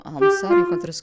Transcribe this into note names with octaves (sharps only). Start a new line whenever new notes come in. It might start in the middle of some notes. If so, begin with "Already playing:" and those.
G4
F4